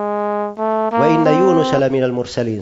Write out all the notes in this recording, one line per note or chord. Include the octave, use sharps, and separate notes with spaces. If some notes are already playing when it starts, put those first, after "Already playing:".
Already playing: G#3
A3
A#3
C4